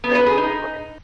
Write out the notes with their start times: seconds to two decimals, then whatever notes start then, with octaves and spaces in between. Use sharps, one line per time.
0.04 B3
0.15 B4
0.26 G#4
0.38 D#4